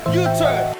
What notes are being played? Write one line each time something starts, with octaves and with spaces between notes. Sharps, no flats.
A2 E3 C5 E5
E5 G5
E5
D#5 F#5
F#5